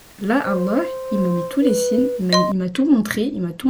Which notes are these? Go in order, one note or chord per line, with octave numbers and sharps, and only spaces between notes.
C5
B4
D#5 C6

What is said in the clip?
là, Allah, il m'a mis tous les signes, il m'a tout montré, il m'a tout